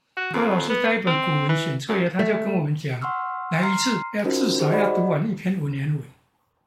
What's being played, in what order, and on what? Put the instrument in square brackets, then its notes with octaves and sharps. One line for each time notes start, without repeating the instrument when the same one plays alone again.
[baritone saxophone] F#4
F2
B3
C4
E3
F#2
[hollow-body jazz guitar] A3
[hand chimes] F#5 C6 C#6 E6 F6
A#5 C6 F6 C7
C#4 D#4 F4 F#4 A#4 C5
D#4 G4 G#4 C5
F#4 D5 D#5 F#5 B5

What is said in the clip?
高老师带一本古文选册呀，他就跟我们讲，来一次要至少要读完一篇文言文，